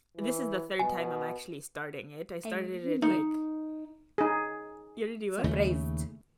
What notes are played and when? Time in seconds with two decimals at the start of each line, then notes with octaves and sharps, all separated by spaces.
0.17 E3
0.79 B2 G#5
3.02 D#4
4.18 D#4 G#4
5.44 D#2 C#3 A3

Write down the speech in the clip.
this is the third time I'm actually starting it. I started it like you already what? Surprised.